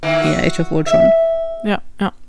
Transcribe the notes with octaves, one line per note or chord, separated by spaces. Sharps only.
D#3 E3 A#3
F#4
E5